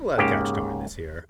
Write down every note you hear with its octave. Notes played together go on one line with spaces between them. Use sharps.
G#2 C#3 A#3 G4